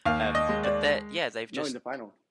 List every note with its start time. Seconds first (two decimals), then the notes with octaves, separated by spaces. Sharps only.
0.05 D#2 F5
0.35 D#5
0.49 G#3
0.63 D5